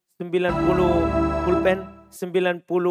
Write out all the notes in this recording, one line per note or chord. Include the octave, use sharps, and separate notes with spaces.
A1 D2 G3 E4 E5 E6